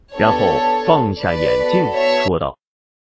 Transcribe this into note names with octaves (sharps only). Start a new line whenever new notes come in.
B3 D4 G4 A4 C#5
B4 D5
B3 F#4 A4
C#5 E5